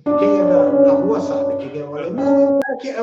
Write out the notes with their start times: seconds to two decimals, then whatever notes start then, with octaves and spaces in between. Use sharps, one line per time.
0.06 D4 D5
0.42 C#5
0.54 B4
0.66 C#4 C#5
2.18 C#4 C#5